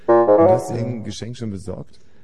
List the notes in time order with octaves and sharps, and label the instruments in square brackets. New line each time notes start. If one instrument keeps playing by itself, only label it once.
[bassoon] A#2
G#2
E3
F#3